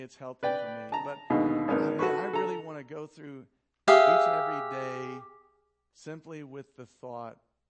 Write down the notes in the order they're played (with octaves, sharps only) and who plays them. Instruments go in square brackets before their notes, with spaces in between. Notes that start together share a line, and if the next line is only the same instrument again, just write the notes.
[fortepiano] B4 D5 G5
A5 A#5
D#2 G#2 B2 D3
G#1 G#2 C#3 B3 D#4 A#4
F#4 A4 B4 B5 C#6
A4 A#5
[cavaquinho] G4 G#4 E5 F5